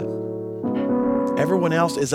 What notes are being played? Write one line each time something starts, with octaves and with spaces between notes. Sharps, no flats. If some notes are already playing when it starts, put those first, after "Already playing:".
Already playing: A2 F#3 A3 D#4
C#3 G#3 B3 D#4 F#4
C#4
B3
C#4
B3